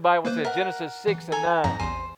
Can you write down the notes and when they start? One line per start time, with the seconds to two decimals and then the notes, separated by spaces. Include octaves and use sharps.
0.25 A#3 B4 C5
0.44 A#4 E5 F#5
1.07 E3
1.32 A4 G#5 A#5
1.64 F2 G#2 F3 A#5
1.80 A1 E2 C5 G#5